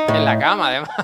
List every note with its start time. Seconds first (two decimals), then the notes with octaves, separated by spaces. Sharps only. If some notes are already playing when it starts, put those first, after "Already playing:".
Already playing: D#4
0.08 A2